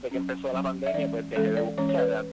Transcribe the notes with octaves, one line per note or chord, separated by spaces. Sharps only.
F#3 C#4
F#3 C#4
E5
E3 G#3 C#4 D5
E3 G#3 C#4 A4
D5
E3 G#3 C#4 C#5
C#5
B4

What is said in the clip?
de que empezó la pandemia, pues dejé de buscar,